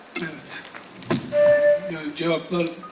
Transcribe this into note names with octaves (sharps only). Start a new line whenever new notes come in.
D5